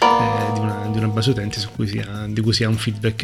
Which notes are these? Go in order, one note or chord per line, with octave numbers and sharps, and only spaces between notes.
A#3 B3 D5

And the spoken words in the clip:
eh, di, una, di, una, base utenti cui ha, di cui si ha un feedback